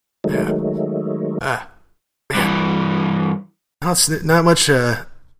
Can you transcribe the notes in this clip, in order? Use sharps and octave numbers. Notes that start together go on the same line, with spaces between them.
D#3 F#3 G#3 A3
G2 E3